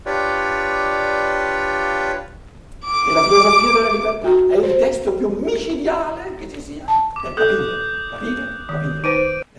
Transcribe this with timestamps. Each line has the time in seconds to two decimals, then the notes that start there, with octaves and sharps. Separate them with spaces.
0.06 D4 F4 G4 B4 C#5 D5
2.85 D6
4.24 F#4
4.63 C5
6.88 A5
7.16 D6
7.37 A4 D#6 F#6 G6
8.69 D#3
9.04 D#4 B4 C5 D7 D#7